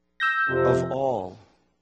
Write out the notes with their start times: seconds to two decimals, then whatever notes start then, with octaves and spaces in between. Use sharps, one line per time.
0.20 E6 G6 A#6
0.49 F2 C3